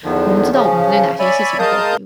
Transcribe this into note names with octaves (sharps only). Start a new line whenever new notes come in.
E2 D3 D#3 F3
C#3 F3 C#4
C#5 D5 E5 G#5 B5
G#3 A#4 F5 A5 D#6 G6